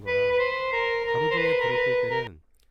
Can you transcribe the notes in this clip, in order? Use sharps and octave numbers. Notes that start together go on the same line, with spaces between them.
B4
B4
C5
A#4
A#4
C5
B4
A#4
B4
A#4